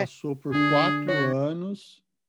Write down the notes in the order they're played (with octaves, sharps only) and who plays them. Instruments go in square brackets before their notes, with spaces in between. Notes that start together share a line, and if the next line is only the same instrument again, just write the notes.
[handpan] D3 D4 [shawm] G#4
[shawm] F#4 [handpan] C#5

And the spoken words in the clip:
passou por quatro anos